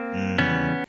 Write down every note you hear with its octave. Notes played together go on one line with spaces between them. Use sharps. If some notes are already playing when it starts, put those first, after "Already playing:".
Already playing: A#3 C4
E2 C#3 E3 G3 B3 C#4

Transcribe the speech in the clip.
うん。